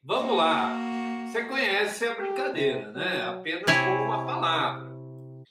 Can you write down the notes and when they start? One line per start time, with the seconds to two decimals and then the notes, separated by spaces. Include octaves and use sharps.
0.19 A#3 F#4
2.19 G4
2.54 C3
2.96 F#3
3.67 C3 E4 C#5 G#5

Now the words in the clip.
vamos lá. Você conhece a brincadeira, né? Apenas com uma palavra.